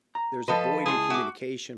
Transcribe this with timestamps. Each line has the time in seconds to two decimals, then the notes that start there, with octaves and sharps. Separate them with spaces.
0.15 A#5
0.48 F3 A4 B4 D#5
0.86 C#2 E4 G#4 A5 C6 D#6
1.10 F#4 E5 D6